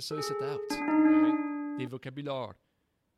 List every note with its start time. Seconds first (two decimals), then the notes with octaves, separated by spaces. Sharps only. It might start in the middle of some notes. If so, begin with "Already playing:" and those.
0.11 A4
0.18 G#4
0.70 D4
0.82 D4
0.88 D#4
1.05 D4
1.23 D4